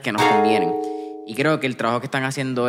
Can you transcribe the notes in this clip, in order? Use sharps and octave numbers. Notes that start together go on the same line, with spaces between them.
D#4 F#4 G#4 A4 F5 A#5